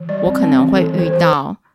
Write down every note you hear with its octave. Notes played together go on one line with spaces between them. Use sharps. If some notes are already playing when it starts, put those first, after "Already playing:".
Already playing: E3
G3 D5
C4
C4
E3
E3 A4
E3
C5
E3 C5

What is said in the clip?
我可能会遇到